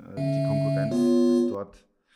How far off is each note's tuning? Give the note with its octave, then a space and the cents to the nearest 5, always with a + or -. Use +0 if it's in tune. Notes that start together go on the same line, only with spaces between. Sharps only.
D3 -30 C#4 +0 E5 +0
B3 +0 F4 +0 C#5 +0